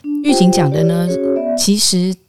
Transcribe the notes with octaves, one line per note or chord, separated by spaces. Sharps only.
D4
F4 G4 C5 G5
G4 C#5 D5
C#4 F#4 G#4 C#5
B3 D5 E5